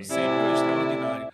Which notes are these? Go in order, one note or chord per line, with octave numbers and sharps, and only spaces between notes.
A2 C3 E4 D5 G#5